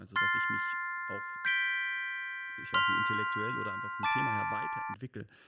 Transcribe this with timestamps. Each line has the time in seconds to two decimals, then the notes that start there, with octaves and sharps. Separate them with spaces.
0.16 C6 F6 A6 C7
1.45 G6 B6 D7 G7
2.74 C6 F6 B6 F7
4.03 A5 D6 A6 D7